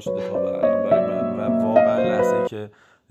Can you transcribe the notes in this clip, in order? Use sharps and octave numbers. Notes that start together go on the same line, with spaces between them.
F#3 B4 C#5
C#4 C5 D5
A#3 C#5 D#5
F#3 D5 E5
A#3
A#3
A#3 D#5 F5
C5
F#3
B4